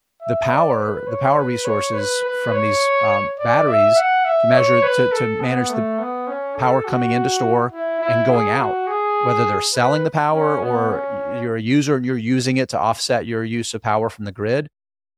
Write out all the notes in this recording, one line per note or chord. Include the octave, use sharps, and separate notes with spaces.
E5
D5
B4
C#5
B4
C#5
B4
B4
C#5
D5
E5
F#5
E5
C#5
B4
A4
B3
A3
B3
C#4
A4
F#4
E4
E4
G#4
F#4
G#4
B4
C#4
B3
C#4